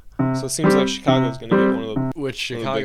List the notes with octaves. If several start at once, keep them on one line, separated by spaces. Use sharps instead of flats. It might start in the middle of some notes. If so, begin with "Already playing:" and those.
C3
G3 C4 G4
C3
G3 C4 G4
C3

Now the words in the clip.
So it seems like Chicago's gonna get one of the which One of the big